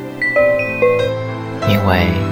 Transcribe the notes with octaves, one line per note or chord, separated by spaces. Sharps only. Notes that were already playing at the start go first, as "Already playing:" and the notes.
B6
D5
D#7
B4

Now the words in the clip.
因为